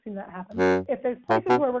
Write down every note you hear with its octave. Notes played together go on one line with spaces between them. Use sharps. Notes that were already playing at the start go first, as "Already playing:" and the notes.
F#2
A2
B2